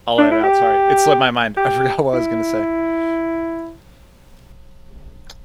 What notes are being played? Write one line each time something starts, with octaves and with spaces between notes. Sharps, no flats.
D4
E4
G4
G4
E4